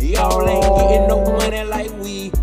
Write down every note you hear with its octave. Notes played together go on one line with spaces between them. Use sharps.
F#3
G3
C5
A3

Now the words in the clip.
Y'all ain't getting no money like we.